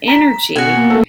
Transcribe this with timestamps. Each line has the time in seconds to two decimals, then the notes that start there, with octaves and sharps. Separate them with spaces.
0.07 A#5 B6 E7
0.56 B2 F#4 G#5
0.74 A#3
0.90 A3 A4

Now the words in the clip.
energy,